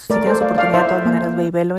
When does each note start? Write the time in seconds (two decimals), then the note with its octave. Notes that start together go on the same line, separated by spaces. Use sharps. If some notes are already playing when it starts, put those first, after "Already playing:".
0.10 A3 A#4 D5
0.26 A4 C5
0.42 A3 D5 F5
0.58 D5 F5
0.74 E4 C5 E5
1.05 A#3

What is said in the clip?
Si tienes oportunidad, de todas maneras, ve y velo.